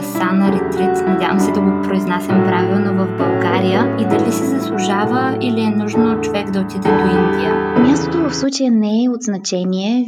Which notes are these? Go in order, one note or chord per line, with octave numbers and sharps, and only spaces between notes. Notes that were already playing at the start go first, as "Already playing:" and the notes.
Already playing: B2 G3 C#4 D4
E4
E2 C#3 F#3 A3 G4
F#4
F#4
E4
F#2 D3 G3 D4
A2 F#3 A3
A2 F#3 A3 C#4
B3
B3
C#4
F#4
G2 E3 A3 E4
E4
E4
F#4
A2 F#3 A3
E2 D3 A3 A4
E2 D3 G3 A4
G4
A4
E2 C#3 E3 B4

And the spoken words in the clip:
Випасана ретрит. Надявам се да го произнасям правилно в България и дали си заслужава или е нужно човек да отиде до Индия. Мястото в случая не е от значение.